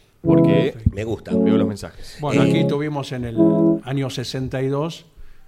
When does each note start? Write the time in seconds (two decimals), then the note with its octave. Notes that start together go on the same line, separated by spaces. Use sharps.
0.25 C#3 E3 G#3 B3 E4
1.29 F#3 A3 C#4
2.33 C#3 F3 G#3 C#4
3.36 E3 G#3 C#4 E4